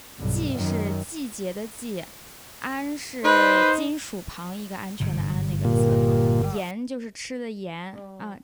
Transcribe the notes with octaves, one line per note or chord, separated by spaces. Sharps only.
B1 G2
F#2 D#3
D#4 B4 C5
G1 G#2 C3
A#2 G4 A#4